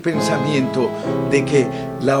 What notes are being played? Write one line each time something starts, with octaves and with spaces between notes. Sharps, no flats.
A2 E3 G#3 G#4 C5
E4 G#4
C#2 C3 E3 C4 C#4 E4
A3 C#4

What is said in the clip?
pensamiento de que la